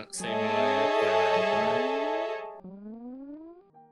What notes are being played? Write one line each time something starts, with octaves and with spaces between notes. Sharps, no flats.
G#4 A4 C#5 D#5 E5 A5